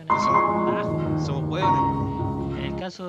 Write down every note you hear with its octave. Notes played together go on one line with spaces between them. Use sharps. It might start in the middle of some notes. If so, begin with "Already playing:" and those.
G#3 C6
C#6
F3
G#5 C6
G#3
A#2
D#2
D#2
D#2
D#2
C#2 A#5 C#6
C#2
C#2
C#2
F3
G#3